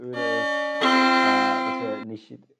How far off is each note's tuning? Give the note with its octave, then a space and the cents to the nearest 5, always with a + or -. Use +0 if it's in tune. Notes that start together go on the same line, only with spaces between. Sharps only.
C#4 +30 D5 +40
C4 +0 F4 -30